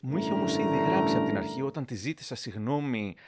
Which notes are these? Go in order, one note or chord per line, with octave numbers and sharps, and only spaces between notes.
A1 G2 D3 A3 A#4 A#5